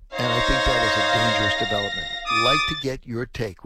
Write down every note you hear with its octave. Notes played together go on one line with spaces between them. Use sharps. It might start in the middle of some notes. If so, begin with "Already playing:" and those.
D#4 C5 C#5 F5 A#6
D6 D#6 A6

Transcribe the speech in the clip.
and I think that is a dangerous development. Like to get your take.